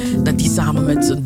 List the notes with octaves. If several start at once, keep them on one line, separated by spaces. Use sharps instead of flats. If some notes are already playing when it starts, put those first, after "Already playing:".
Already playing: B3
F2 C3 F3 G#3
G#2 E3 A3
C2 C3 E3 C4
D4
F4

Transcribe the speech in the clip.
dat hij samen met zijn